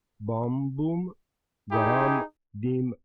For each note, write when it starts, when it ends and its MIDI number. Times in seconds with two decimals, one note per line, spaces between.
1.71 2.21 63
1.71 2.21 64
1.71 2.21 67
1.71 2.21 68